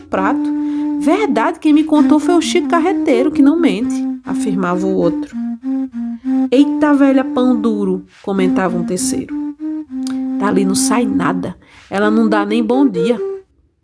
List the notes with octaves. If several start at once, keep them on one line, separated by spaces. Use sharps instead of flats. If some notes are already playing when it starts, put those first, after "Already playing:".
D4
C4
D4
A#3
D4
C4
D#4
F#4
D#4
C4
C4
C4
D#4
D4
A#3
C4
A#3
C4
D4
D4
C4
A#3
C4
D4
D#4
C4
D#4
D4
D#4
D#4
G4
A#4
G4